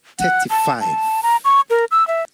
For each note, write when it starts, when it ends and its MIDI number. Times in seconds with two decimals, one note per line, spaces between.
0.19 0.43 78
0.50 0.73 81
0.81 1.21 81
1.23 1.37 82
1.45 1.61 85
1.70 1.85 70
1.91 2.06 88
2.08 2.23 76